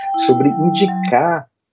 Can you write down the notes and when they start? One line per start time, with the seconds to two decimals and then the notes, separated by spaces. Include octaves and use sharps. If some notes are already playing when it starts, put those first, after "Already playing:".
Already playing: G5
0.14 E4
0.51 F#3
0.88 F#3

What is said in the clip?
Sobre indicar